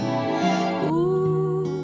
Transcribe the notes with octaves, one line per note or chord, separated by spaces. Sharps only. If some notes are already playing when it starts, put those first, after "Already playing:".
Already playing: A3 C#4 E4 G4
F5